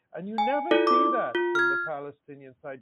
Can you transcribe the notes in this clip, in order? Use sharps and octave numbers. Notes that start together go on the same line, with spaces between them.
G#5
E4 F4 A4 D5
D6
F4
F6 G#6